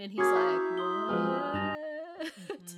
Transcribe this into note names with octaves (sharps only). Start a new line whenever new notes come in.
A#3 C#4 F#4 G#4 C#6 G#6
E4 A#5 G6 B6
E5
C6 D#6 G7
F3 G#3 B3 G#5 F6
G2 G#5 A5 A#6 F7